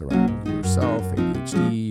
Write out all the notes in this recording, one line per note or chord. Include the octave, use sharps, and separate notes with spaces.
F#3 A#3 C#4
G#2
D#3 G#3 D#4
F#2
D#3 G#3 C4 D#4
F#2
F3 C4 D#4
C3
F3 G#3 C#4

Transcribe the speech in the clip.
around yourself, ADHD,